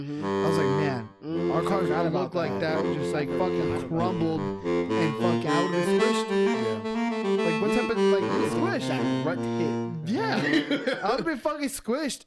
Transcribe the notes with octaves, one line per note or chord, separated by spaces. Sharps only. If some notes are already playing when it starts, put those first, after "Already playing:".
G2
F2
G2
F2
G2
F2
F2
F2
A#2
A2
G2
F2
A2
A#2
D3
F3
G3
A3
A3
G3
A#3
A3
A3
A#3
A3
G3
A3
A3
G3
A2
G2
A2
A#2
C3
A#2
C3
A#2
C3
C3
D3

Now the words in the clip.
Mhm. I was like, man, Mm, our cars forgot would about look like that, just like fucking crumbled and fucking. I would have been squished. Yeah. Like what You- type of like You would have taken a squished? direct hit. Yeah. I would have been fucking squished.